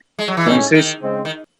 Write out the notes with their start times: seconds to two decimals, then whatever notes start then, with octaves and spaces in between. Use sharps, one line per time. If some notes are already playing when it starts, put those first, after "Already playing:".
0.19 G#3
0.28 F#3
0.37 E3
0.46 A2 D#3 G#3 C#4
0.74 D#3
1.02 C#3 G#3 C4
1.25 D#3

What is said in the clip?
Entonces,